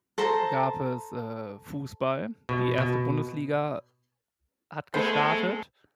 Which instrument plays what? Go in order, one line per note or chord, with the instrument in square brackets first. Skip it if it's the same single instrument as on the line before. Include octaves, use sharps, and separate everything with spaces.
[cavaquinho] A4 C5 A5 A#5
[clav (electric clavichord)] B2
B2
[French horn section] G#3 [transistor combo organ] A3 [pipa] B3 C5 [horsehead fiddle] A4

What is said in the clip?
gab es äh, Fußball. Die erste Bundesliga hat gestartet.